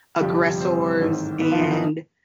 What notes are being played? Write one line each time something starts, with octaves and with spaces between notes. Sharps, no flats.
G1 F2 C3 F3 G3 G4
C4 C5
A1 G#2 D#3
B3 B4
F3 F4
E3 E4
D#3 D#4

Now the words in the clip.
aggressors and